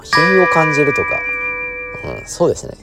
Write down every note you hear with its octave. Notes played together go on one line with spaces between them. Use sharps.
B4 B5 D6 G#6 A#6 D7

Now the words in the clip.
品を感じるとか、うん、そうですね。